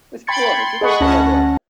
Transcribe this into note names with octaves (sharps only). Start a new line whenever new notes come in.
G5 B5 C6 G#6 A6 C#7
C6
G#4 D#5 F#5 B5 C#6
D2 C#4 F#5 A5 A#6